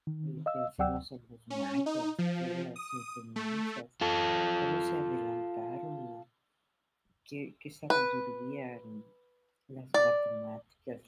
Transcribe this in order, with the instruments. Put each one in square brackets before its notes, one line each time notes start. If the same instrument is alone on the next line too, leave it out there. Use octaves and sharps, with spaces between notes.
[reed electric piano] D#3
D#5 F5 E6
D2 F#3 D5 F#5 G5 E6
[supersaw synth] C#4
D#4
F3
D#6
A3
[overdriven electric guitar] F4 A4
[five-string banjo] B4
D5